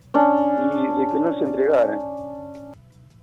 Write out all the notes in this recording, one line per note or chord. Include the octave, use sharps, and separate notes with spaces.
C#4 D4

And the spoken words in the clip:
y de que no se entregaran.